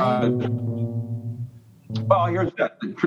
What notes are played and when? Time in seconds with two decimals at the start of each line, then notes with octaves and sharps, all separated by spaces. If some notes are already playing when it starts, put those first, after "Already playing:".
0.04 B2
0.19 B2
0.29 A#2
0.35 A2
0.51 A#2
0.67 A#2
1.90 A2
1.94 A#2